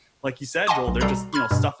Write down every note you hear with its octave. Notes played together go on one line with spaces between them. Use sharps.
D#5 F#5 G#5 A5 C6 D6
B1
B2 G3 A4 A#5 C7
B5 C6 F6 G#6
G2 B2 G3